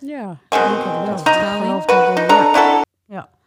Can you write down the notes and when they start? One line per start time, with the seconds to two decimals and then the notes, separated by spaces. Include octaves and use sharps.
0.52 B2 D#3 G#3 C4
1.26 D#4 D#5 A#5
1.89 F#4 B4
2.17 D#4
2.29 D4 A4 A#5
2.54 D4 E4 F#4 A4